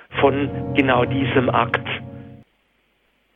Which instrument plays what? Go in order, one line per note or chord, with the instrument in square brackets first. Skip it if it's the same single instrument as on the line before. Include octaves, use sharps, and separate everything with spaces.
[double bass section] F1 G2 B2 A#3 C#4